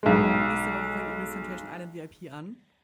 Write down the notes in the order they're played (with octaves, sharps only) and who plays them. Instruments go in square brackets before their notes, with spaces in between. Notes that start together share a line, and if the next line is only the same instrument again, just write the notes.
[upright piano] B1 G#3